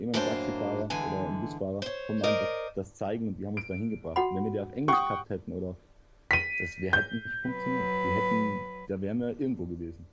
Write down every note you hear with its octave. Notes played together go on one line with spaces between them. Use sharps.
F#2 A2 A#3 D4 F#4 C5
D3 E3 G#3 G#5
C5 C#5
A#4 C5 D5 D#5
D7
F#4 F#5 B5
G4 F#5 G5 C#6 D#6
B6 D#7
G6
F#3 B4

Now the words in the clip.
immer im Taxifahrer oder im Busfahrer, kommen wir einfach das zeigen und die haben uns da hingebracht. Wenn wir die auf Englisch gehabt hätten oder das wäre halt nicht funktioniert. Die hätten, da wären wir irgendwo gewesen.